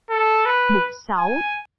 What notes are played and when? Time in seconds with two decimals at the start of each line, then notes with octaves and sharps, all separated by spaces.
0.10 A4
0.46 B4
1.19 G#5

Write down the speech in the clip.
Mục 6